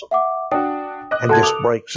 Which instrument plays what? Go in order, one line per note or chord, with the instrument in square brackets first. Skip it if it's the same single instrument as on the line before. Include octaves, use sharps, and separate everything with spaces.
[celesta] E5 F#5 D6
[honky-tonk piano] D4 F#4 [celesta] G5 D#6
[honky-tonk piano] D#5 D6 F#6
[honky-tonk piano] C2 F#4 C6 [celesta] A4 A5 G#6
[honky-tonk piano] A4 D6 [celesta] D#6 F7